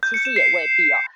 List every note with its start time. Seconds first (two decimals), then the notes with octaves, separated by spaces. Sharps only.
0.03 G6
0.14 C#7
0.25 E7
0.36 C7